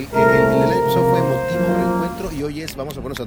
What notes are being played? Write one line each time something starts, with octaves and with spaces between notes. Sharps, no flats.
C2 A#2 A3 C4 A#4
A#4
C#2 C3 F3 A#3
C5
F#2 F3 A#3